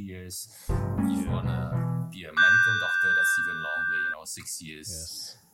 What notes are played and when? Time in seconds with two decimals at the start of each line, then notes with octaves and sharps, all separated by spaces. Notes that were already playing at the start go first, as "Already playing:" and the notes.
0.69 A1 G2 C3 F3
0.97 G3 A3 A#3 C#4
1.27 E2 B2 G#3
1.43 D#2 B2 F#3
1.71 B2 E3
2.37 D6 F#6 G6